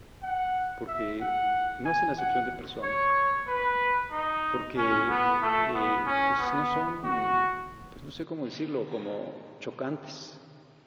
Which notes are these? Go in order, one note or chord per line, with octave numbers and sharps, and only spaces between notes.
F#5
E5
F#5
G#5
F#5
C#5
B4
D#4
C#4
B3
A3
B3
C#4
B3
F#4